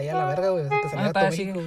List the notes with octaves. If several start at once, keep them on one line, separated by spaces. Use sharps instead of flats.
F#4
G#4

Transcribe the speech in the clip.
ahí a la verga, güey. Que Ah, saliera de todavía todo sí, México, güey.